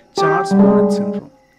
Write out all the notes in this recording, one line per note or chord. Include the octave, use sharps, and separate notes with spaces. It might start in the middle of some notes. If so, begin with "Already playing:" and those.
G4
G3
G#3